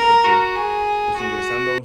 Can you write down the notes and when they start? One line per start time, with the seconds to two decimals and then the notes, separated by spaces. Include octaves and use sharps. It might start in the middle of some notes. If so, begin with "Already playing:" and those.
Already playing: A#4
0.24 F#4
0.55 G#4
1.16 F#4